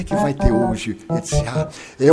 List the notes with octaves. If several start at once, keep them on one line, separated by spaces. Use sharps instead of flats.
G3
G#3
G3
G3
F#3
E3
D3
D#3